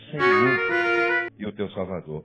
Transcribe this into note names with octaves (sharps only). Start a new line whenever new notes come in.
C#4 F#4
D#4
F4
A#4
F4 B4
A#4
A#4
B4